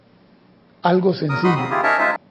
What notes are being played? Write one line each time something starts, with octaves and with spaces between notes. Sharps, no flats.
E2 F#3 A#4 D#6
G#2 D#4 F#4 B5 C6 D#6
C#3 C4 D#6
D#3 A#3 E4 F4 G4 G#4
C#4 D#4 A#4 C#5 E5 A5
G#3 D#4 F4 C5 E5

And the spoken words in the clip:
Algo sencillo.